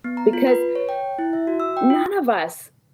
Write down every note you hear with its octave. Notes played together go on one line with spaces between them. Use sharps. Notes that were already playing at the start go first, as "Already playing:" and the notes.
B3
A#5
F4
B4
C#5
G5
E4
E5
F#4
E6
G5
F4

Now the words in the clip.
because none of us,